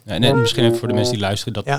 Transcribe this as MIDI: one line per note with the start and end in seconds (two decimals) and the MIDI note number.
0.20 0.32 49
0.33 0.47 70
0.54 0.75 46
0.81 1.11 47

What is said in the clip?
Ja, en, en misschien even voor de mensen die luisteren, dat Ja.